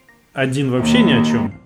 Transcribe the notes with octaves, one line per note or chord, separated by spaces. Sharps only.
D#2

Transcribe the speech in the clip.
Один вообще ни о чем.